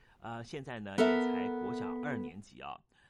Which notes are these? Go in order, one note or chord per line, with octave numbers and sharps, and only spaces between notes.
B3 A4 A#4 E5